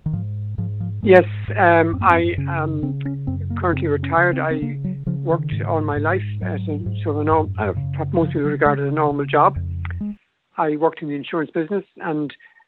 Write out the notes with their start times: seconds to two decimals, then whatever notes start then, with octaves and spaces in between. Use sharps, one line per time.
0.06 D#3
0.13 G#2 F3
0.58 G#2 F3
0.80 F3
1.03 G#2 G#3
1.48 G#2
1.93 F#2 C4
2.01 A#3
2.10 C4
2.38 C#3 C#4
2.82 C#3 C4
3.05 C#4
3.27 F#2 C4
3.50 A#3
3.73 C#3 C4
4.03 C#4
4.17 C#3
4.33 C4
4.51 C4
4.62 C#3 A#3
4.84 F#3
5.06 C#3 F3
5.30 D#3
5.52 G#2
5.96 G#2
6.42 G#2 F#3
6.86 G#2
7.31 F#2
7.77 C#3
8.21 C#3 F3
8.44 F#3
8.66 C#3 G#3
9.11 C#3
9.56 F2
10.01 G#3